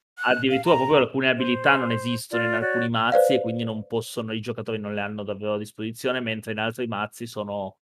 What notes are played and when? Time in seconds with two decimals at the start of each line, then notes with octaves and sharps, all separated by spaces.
0.18 F#6
0.50 F5
0.65 A#5
1.37 C5
2.31 F4 D5
2.61 F#4 C#5 D5
3.12 B4 C5 D5 F5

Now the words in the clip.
Addirittura proprio alcune abilità non esistono in alcuni mazzi e quindi non possono, i giocatori non le hanno davvero a disposizione, mentre in altri mazzi sono